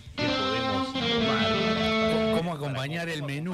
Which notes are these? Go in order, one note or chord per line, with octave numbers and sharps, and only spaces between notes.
D4
C4
C4
A#3
A3
A3
G3
A3
A3